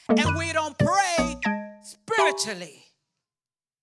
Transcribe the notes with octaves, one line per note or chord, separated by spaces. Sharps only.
G#3 A#3 A4 D#5
F#2 D#3 B5 D6 F#6 D#7
D5
A#1 B3 C#5 A5 D#6
G#3 D#5 A5 G#6 A#6 D7
G4 E5 G#5 A#5 B5 C#6